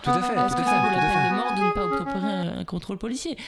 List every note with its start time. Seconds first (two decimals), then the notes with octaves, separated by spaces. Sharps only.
0.06 B3
0.21 B3
0.36 B3
0.51 B3
0.67 G#5
0.83 F#4
0.97 G#5
1.14 F#4
1.29 B3
1.44 G#5
1.60 G#4
1.75 G#4
1.91 C#4
2.05 C#4
2.22 C#4